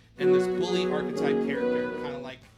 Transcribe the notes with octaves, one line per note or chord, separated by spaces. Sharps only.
F#3 B3 F#4
F#3 B3 G#4
D#3 F#3 A#3 C#4 G#4
D#3 F#3 B3 B4